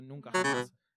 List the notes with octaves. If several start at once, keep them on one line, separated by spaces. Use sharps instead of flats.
F#3
C#3
B2